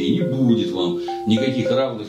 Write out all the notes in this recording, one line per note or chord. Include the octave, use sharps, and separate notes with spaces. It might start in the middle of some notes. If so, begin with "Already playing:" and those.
Already playing: F4 G#4
C5
F4
F4
G5
C5
C5